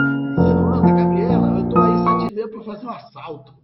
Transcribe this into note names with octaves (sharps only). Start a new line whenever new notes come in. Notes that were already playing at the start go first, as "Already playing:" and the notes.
Already playing: C#3 F6
F1
F3
A#1
F3 D#6
C#6